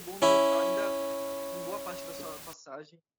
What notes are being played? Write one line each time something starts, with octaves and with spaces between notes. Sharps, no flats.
C#4 E4